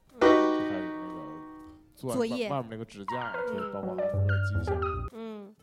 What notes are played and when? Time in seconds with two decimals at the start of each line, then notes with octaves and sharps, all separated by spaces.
0.21 D#4 F#4 G4 B4
3.08 A#5
3.21 F6
3.34 B4
3.58 E6
3.83 F#3
3.98 D5
4.14 G2
4.29 F6
4.55 E2
4.67 G4
4.82 D#6
4.93 A#1